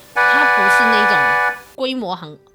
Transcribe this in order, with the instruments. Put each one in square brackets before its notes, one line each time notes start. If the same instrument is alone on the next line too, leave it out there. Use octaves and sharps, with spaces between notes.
[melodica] B4 D5 F#5 G#5